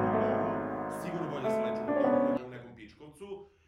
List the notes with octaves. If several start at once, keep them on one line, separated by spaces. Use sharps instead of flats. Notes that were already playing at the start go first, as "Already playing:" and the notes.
Already playing: G#1 G#2 F#3 B3
A3
A3
D4
C#4
B3
C#4